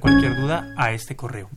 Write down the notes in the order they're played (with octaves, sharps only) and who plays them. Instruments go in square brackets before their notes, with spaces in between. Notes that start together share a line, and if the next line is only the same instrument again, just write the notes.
[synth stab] G#1 A2 C#4 G#6